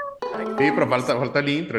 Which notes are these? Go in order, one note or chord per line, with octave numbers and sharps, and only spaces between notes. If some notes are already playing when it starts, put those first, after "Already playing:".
B4
A3
A3
G#4
B3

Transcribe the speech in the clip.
Sí, pero falta, falta el intro.